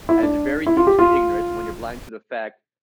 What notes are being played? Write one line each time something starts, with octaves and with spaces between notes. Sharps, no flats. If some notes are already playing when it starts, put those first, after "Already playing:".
E4
D4
E4
F4
G4
F4